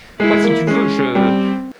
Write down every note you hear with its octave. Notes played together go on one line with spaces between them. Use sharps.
G#3 E4
G#3
A#3
G#3 C#4
G3 C4